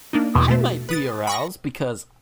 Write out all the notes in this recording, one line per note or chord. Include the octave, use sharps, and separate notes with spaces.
A#3 D4 D#4
E2 B2
B2 A3
B4 D#6 A6
B5 C#6 A#6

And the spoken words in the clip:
I might be aroused because